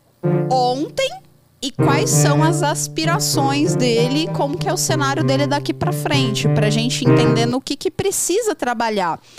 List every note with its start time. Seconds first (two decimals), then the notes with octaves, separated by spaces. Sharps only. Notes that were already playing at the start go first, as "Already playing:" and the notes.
0.23 D3 F3
1.78 C3 D#3
2.10 D3
3.03 D3
3.33 C3 D#3
3.64 D3 F3
3.95 D#3 G3
4.26 D#3 G3
4.58 D3
4.88 C3
5.20 C3
5.82 D3
6.13 C3
6.43 D3
7.05 C3 D#3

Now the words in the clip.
ontem e quais são as aspirações dele, como que é o cenário dele daqui para frente, para a gente entender no que, que precisa trabalhar.